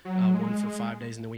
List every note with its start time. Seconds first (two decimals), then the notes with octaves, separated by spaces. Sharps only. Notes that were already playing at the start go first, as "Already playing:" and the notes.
0.05 F#3
0.34 G#3